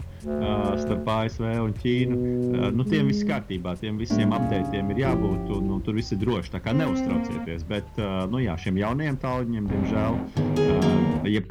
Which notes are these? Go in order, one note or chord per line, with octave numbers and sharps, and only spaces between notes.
D2
B2
G#3
A2 G3 A#3 D4
C#3
G1 F3 C#4 E4 G4
C4
A#3
F1 G#2 C3
G#2 D3 D#3 B3
G#4 A#4
A#3 A#4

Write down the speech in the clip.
uh, starp ASV un Ķīnu, uh, nu, tiem viss kārtībā, tiem visiem updatiem ir jābūt, un, un tur viss ir droši. Tā kā neuztraucieties. Bet, uh, nu, jā, šiem jaunajiem tālruņiem, diemžēl, uh, jeb